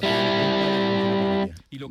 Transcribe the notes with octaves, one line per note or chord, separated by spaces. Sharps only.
G3 E4